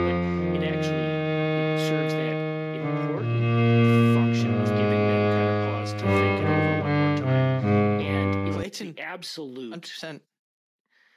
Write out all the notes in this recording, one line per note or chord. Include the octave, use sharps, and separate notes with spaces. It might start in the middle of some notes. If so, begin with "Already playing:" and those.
Already playing: F2 F3
D#3
D3
A#2 A#3
G#2 G#3
G2 G3
D#3
D3
C3
G#2
G2